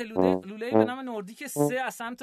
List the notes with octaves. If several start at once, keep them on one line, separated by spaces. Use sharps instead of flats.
F#2
A2
D3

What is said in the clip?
لوله لوله به نام نوردیک سه از سمت